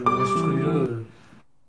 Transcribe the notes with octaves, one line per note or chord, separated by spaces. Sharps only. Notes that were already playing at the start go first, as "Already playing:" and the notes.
G3 D6
E3
E3